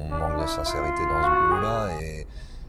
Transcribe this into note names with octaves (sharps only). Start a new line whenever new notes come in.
D4
E4
F4
F#4
G#4